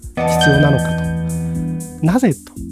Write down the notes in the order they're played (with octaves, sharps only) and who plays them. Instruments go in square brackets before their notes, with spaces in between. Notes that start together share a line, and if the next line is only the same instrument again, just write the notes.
[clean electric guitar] E2 D5 [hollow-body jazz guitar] B3 F#5 [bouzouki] D#5 A5
[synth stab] G6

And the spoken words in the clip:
必要なのかと。なぜと